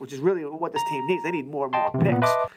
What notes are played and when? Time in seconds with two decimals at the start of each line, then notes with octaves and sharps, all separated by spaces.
0.76 A#5
1.73 D#5 G5 A5 C6
1.94 C3 E3
2.08 A#2 B3
2.22 B4 D#5 E5 A5 C6 D6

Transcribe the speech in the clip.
which is really what this team needs. They need more and more picks.